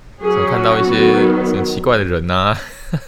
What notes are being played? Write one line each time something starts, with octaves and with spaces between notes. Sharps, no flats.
F#3 C#4 G#4
F#4
D#3 F#3 B3